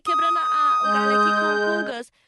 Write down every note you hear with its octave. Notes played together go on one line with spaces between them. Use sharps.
D#6
G#3 G6